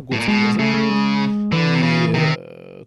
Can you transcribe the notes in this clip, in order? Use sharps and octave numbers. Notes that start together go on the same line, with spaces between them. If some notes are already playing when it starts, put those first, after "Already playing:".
A2
A#2
B2 G#3
C#3 A3
A3
G#3
D3 E3
C3
C#3
C3 D#3